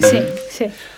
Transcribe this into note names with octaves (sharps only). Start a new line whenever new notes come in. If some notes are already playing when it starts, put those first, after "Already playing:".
C5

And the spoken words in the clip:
sim, sim.